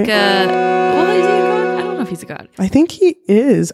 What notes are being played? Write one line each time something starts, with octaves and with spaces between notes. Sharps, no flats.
F3 B3 F#4 B4 C#5